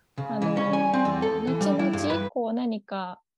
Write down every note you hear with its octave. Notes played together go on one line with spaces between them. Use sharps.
C#3
E3
C#4
G#5
C4
E2
A4
E3
G3
E4
G2
B4